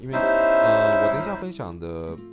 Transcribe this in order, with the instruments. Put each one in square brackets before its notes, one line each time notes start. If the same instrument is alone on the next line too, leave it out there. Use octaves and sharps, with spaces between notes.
[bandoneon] C#4 D#4 E4 C5 E5